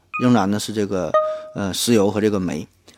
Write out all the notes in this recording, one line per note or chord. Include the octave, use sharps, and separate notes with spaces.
D#6
D#5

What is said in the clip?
仍然呢是这个呃石油和这个煤。